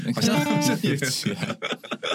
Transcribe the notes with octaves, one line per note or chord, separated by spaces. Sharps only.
A#3
D4
D4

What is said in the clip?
好像 好像也是。